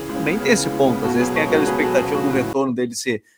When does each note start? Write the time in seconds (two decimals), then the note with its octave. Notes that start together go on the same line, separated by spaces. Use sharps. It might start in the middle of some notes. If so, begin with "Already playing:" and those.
Already playing: C#3 E3 G#4
0.09 C#2
0.25 B3
0.40 C#3
0.56 E3
0.72 C#2
0.88 B3
1.03 B2 F#4 A4
1.19 F#3 G#4 B4
1.35 C#2 A4 C#5
1.51 C#2 F#4 A4
1.66 B2 G#4 B4
1.82 F#3 F#4 A4
1.98 C#2 G#4
2.14 C#2 F#4
2.30 A2 F#4